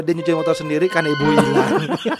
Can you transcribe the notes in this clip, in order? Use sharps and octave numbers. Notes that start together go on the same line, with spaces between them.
C5
C6 F#6
G#3 A#4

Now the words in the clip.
dia nyuci motor sendiri kan ibu hilang.